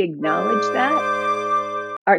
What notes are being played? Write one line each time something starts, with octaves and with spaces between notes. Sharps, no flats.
G#2 G#4 C5 D5 D6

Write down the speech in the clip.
acknowledge that, our